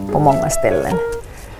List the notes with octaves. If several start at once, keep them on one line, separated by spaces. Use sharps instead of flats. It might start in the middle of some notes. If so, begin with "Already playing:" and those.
Already playing: G2
G#4
E5
E5
C#5
A#4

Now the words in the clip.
på många ställen.